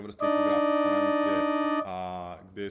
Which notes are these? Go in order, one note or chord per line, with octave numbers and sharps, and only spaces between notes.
D4 D#4 D5 D#5